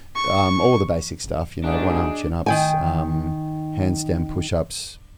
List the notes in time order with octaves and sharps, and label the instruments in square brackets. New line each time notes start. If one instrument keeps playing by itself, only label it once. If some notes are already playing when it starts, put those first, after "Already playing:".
[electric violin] C#6
[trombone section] D2 [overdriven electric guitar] D4 [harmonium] D#4 G#4
[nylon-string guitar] D#3 G5 G#5